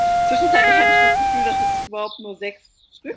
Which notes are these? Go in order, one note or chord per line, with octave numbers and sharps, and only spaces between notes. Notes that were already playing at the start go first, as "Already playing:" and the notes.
Already playing: F5
A4
G#4
G4
G#4
G5